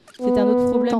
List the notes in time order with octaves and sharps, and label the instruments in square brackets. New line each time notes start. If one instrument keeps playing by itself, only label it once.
[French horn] B3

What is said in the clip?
C'était un autre problème.